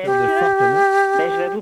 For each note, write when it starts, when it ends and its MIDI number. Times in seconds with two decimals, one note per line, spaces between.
0.05 1.54 67